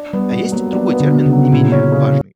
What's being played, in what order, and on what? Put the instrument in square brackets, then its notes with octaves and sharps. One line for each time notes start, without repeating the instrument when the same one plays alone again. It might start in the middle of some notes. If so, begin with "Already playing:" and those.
Already playing: [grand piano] D4
[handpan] G3 [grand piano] B3
[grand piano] B2 [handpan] G3
[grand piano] F#3 [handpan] A#3
[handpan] B3 [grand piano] D4
[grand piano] B3
[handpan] D3
[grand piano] B2
[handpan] C#3
[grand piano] F#3
[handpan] A#2 [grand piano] E4
[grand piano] C#4
C#3